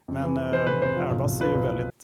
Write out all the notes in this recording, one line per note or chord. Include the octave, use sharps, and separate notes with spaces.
F2
E3
E3
E3 C5
F1 B4
F1 C5
F3
B1
B1
F3 B4
B1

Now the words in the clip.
Men eh, Airbus ser ju väldigt,